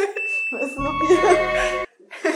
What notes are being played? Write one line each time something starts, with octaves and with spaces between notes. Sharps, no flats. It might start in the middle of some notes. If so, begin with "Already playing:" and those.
E7
E1 C#6
F#4 C5 D#5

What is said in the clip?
Was ist noch hier?